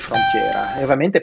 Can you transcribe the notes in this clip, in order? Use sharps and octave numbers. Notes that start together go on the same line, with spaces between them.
G5